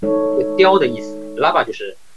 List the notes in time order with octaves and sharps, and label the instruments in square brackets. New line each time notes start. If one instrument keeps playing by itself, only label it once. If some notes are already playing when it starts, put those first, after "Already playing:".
[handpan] G#3 D#4 A4 C#5